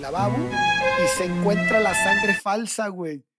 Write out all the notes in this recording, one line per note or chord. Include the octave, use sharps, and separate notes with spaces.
B2
G#5
C5
F3
E5
A5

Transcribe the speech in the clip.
lavabo y se encuentra la sangre falsa, güey.